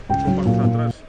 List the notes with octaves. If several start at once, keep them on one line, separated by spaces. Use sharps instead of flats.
C#2 G5
F#3
A#2
A#2